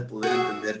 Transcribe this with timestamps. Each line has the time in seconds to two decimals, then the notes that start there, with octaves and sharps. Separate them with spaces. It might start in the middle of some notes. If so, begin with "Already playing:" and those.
0.23 F#4
0.27 G#4
0.31 F#5
0.35 E5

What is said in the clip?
poder entender